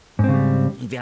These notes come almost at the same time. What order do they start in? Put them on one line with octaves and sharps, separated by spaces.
G#2 C4 C#3 G3